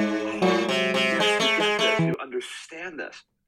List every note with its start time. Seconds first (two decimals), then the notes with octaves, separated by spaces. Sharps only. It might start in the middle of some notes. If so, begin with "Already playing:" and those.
Already playing: G#2 G#3
0.42 A2 F#3
0.68 C3
0.94 C3
1.20 G#3
1.40 A3
1.60 G#3
1.79 A3
1.99 E3